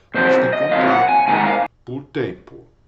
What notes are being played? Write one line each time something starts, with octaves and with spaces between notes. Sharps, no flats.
A#2 F#3 C4 C5
D#5
A#2 F#3 C4 F5
F#5
G#5
G#2 D#3 A#3 G#5
F#5
F5